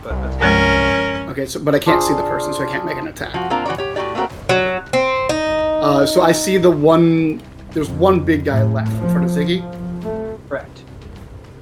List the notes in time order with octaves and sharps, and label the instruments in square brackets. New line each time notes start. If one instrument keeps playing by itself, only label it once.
[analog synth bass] C2
[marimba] G2 F3 G#3 [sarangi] C#4 [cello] A#4
[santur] D4 F4 G#4 C5
[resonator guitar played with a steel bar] F3 F#4
A#3 C4 D4 F4 A#4
E3 F#4 A#4 C#5 D5
G4 C#5
A2 C4 F#4 G4 D5
A3 A#3 C4 E4 F#4 A#4
[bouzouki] F#3
C4
D#4
[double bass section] F2
A2
F3
F3
A3